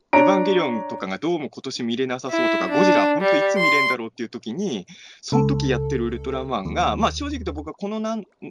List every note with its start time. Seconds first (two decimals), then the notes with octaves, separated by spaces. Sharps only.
0.13 D4 C#5 A#5 D7
2.30 E4
2.71 D4
3.21 G3
3.57 C6
5.32 C#2 A4
6.65 D#2